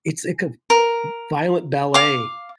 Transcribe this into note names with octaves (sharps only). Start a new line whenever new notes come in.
A#4
F5 D6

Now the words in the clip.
It's like a violent ballet